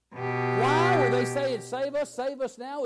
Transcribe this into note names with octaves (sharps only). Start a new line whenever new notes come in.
B2 G4